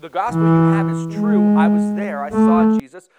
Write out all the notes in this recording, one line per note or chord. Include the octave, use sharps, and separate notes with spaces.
E3
G#3
A3